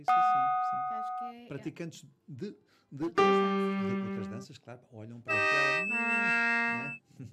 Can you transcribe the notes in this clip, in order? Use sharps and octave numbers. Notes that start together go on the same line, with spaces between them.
F#5 D#6
G3 G4
D#4 G4 D#5 E7
A#3